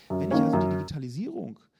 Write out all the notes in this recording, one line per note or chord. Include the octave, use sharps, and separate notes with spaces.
F#2
D#3 A#3 C#4
F#2